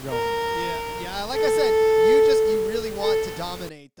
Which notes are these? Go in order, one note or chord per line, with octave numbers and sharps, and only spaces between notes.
A#4
A4
A4